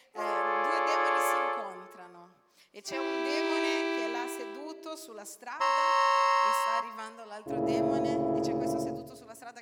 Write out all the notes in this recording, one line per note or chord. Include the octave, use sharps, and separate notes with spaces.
F4 G#4 A4 C#5 D5
E4 G4
C#5 A#5 C6 E6
D2 A#2 C#3 E4